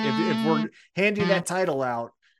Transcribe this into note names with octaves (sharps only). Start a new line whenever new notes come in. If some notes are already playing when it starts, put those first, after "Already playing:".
Already playing: A3
F3